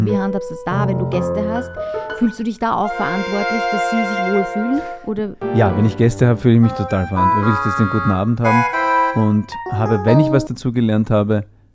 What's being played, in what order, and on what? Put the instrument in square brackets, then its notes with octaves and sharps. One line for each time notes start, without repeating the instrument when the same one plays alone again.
[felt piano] B4
F1
F2
F#6
D#5
A4
F#6
[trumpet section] F4 A#4 C5 F5
[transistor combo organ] A#2 G3 A3 G4
E3 F#3 A#3 B4
G2
[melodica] C4
G5
E4 B4
C#4 G#4
B4 F5 F#5 G#5
E4 C5 G5 B5
[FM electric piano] A#5
F#4
G#4
D#4